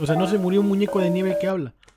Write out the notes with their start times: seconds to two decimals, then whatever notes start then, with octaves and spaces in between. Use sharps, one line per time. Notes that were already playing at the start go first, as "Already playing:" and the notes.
0.09 E5
0.15 E4 A4 C#5 F#5
0.57 E4 B4
0.88 C#5
0.99 E4 B4 D5
1.30 D5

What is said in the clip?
O sea, no se murió un muñeco de nieve que habla.